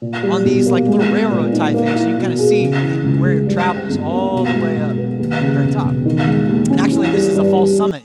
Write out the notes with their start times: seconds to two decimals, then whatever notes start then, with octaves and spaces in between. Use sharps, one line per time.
0.02 A#2
0.23 G3
0.45 B1
0.66 A#3
0.88 G#3
1.09 B3
1.31 A#2
1.53 D#4
1.74 A#3
1.96 E4
2.18 B2
2.39 G#4
2.61 C#3
2.82 E3
3.04 C#2
3.25 G#3
3.47 G2
3.68 G3
3.90 G1
4.11 A#3
4.33 B2
4.55 G#3
4.76 B1
4.98 B3
5.19 D#2
5.41 C#3
5.63 E1
5.84 E1
6.06 D#3
6.27 G#3
6.49 D#2
6.70 C#4
6.92 E3
7.13 G3
7.35 G2
7.56 G2